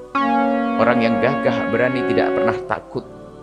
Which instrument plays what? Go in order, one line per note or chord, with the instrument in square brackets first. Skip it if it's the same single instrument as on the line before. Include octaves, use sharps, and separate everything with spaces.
[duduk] A#3 [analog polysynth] C#4
[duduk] F#4